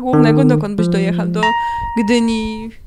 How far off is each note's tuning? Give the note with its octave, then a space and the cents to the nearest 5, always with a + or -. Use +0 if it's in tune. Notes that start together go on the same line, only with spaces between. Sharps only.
D#3 -35
F3 -10
A#5 +10